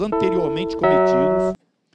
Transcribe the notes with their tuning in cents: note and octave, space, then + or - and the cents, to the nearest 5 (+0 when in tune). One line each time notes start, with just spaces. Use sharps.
E4 +0 A4 +20
F#3 +15 E5 -25